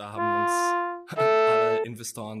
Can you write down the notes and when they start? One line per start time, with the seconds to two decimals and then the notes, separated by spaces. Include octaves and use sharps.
0.17 F4
1.17 A4 E5